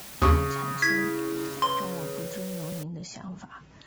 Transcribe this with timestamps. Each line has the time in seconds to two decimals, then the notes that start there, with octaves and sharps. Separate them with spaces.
0.22 D#2 C#3 C#6 D#6
0.82 E4 G#6 B6
1.62 B4 C#5 C6